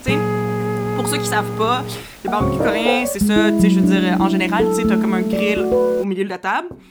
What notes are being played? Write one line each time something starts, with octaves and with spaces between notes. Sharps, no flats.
A#2 F#3 A#3 G#4
A#3 F#5
D1 C#3 F#3 C4 C#6
D#4 E4 A4 A#4 D5 F5
A4 B4 C5 F5 G5
C#5 D5
G#3
E4
F#3
D4
E4
A4
A3
D5
F#4
B4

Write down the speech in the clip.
tu sais. Pour ceux qui savent pas, le barbecue coréen, c'est ça, tu sais, je veux dire, en général, tu sais, t'as comme un grill au milieu de la table,